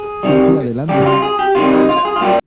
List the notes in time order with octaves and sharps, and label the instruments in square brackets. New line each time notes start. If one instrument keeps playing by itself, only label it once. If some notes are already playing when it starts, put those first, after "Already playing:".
Already playing: [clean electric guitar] G#4
C3 D#3 G3
C#3 G3 G4
G4
F4
G#4
G4
C3 D#3 G3 F4
D#4
F4
G#4
F4
A#2 G3 G4